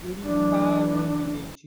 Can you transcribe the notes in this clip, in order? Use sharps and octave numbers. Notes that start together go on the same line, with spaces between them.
E3 F#3 A3 D4